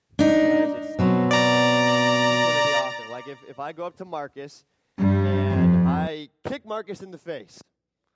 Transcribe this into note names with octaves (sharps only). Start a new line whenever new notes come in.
D4 D#4
B2 F#3 C4
D5 A#5
G2 G3
F2